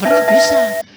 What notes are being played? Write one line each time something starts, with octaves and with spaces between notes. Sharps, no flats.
D4 E5 A5
B4
E5 A5
E5